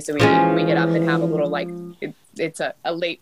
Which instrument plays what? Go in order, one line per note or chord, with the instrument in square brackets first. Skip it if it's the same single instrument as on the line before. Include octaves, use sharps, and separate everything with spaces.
[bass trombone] E3 [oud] F3 G#3 C#4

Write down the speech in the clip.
So we we get up and have a little like it, it's a, a late